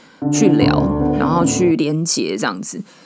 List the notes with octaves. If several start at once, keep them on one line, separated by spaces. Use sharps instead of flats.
D3
D3
D2
D3
B3
B3
A2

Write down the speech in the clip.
去聊，然后去连接这样子。